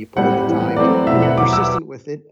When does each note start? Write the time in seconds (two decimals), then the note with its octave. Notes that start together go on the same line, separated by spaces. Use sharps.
0.17 A2 G3 C4 E4 F#5
0.47 A2 E3 B3
0.76 F#3 A3 C4 E4 D5
1.07 B2 A3 E4 E5
1.22 F#5
1.37 F#3 B3 E4 D6
1.53 E6